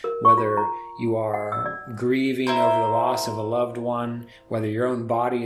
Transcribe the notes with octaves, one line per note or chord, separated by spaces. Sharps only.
A#4
C#6
F4
A#5
F#5
E6
D5
E4 A#4 C5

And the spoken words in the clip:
whether you are grieving over the loss of a loved one, whether your own body